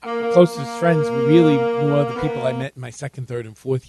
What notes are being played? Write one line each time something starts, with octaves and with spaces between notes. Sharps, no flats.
A#3
A#3
A#3
A#3
B3
A#3